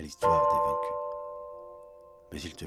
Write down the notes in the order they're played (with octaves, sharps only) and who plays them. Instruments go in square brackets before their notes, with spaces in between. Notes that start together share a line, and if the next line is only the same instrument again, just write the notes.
[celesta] B4 D5 A5 C6